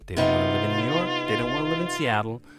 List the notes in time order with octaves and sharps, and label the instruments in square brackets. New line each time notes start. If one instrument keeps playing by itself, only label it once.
[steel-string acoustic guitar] C3 B3 D#4 [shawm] F4